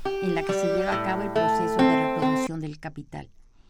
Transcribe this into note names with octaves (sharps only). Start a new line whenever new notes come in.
G4
G3
A2
A3
C4
C4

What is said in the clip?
en la que se lleva a cabo el proceso de reproducción del capital.